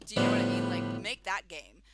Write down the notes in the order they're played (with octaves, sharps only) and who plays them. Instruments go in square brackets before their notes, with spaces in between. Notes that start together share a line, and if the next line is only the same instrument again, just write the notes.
[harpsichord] A2 D3 F3 G3 B3